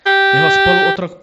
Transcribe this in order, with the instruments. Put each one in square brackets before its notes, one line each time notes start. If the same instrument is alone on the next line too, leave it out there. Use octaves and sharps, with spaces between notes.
[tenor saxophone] G4